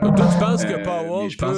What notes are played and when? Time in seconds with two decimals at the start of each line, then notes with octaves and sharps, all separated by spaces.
0.02 G#3
0.08 D#3
0.14 G3
0.20 F3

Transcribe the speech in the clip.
Donc toi, tu penses que euh, Powell